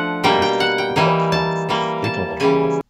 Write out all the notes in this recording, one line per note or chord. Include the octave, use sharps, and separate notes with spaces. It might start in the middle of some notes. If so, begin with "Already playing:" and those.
Already playing: F3 A3 D4 F#5
B2 G3 A#3 G5
G5
F#5
G5
E3 G3 A#3 D#4 G#5
A5
E3 G3 A#3
A5
C#3 E3 G3 G#5